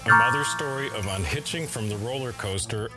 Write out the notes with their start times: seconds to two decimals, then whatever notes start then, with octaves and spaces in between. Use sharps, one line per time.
0.08 A#5 C#6 D6 F6 G6 A6